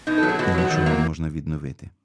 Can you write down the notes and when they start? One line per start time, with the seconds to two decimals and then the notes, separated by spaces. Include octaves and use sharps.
0.07 B2 D#4
0.18 A4
0.23 F#3 B3
0.29 G#4
0.39 B2 F#4
0.55 F#3 B3
0.70 D#3
0.86 F#3 A#3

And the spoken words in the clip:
і нічого не можна відновити.